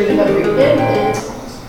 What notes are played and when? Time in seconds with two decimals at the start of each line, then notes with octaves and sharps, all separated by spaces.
0.10 C4 D#4
0.27 D#3 G4
0.44 G#3 G#4
0.61 A#2 C5
0.78 A#2 G5
0.95 G#3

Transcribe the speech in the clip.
you have repented